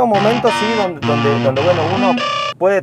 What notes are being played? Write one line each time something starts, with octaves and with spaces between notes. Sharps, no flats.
C#2
D5 A#5
A#2
C#2 G#2
B3
C#5 D5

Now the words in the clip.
a un momento, sí, donde, donde, donde, bueno, uno puede